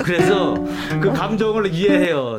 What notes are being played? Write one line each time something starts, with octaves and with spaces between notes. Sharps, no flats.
F3 F#3 D4 F#4
D#3
D4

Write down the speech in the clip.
그래서 그 감정을 이해해요.